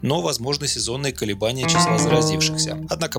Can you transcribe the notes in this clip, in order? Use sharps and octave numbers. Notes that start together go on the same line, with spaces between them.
E3
F3
E3
D3
D#3